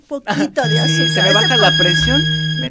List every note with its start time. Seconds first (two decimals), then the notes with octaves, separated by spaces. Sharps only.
0.63 D#3 G#6